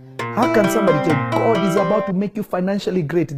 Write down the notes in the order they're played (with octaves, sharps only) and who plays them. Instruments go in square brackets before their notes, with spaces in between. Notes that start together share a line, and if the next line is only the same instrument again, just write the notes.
[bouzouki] A#2
E4
G3
C4
A#2
E4
G3
C4